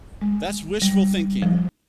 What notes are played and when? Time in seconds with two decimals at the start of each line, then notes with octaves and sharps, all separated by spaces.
0.21 G#3
0.82 G3
1.42 F3